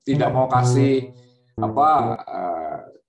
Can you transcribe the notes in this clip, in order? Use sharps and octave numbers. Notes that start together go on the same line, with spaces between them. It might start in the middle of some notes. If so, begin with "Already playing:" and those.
D3
C3
B2
A2
A#2